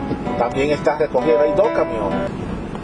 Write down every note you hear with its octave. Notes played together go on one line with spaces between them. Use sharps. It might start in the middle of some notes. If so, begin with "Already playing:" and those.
Already playing: C#4
G3 B3
E3
G3 B3
E3 E4
G3 B3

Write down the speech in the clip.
también está recogiendo. Hay dos camiones